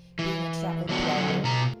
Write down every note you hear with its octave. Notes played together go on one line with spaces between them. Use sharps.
E3
E3 F#3 A3 B3 D4 F#4
F2 A#2 D3 F#3
B2 A#5